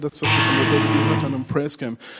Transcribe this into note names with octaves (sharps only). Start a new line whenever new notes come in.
A2 D#3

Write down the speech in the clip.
Das, was wir von der Debbie gehört haben im Praise Camp,